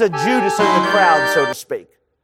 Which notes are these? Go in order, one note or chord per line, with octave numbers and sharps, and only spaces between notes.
G4 A4 G#5
F#3 D#4 E4 G#5 B5 C6 F#6
D#4 G4 A#4 D5 G6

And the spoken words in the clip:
a Judas in the crowd, so to speak.